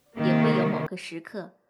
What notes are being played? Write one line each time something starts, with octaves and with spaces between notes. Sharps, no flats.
C3 D#3 A#3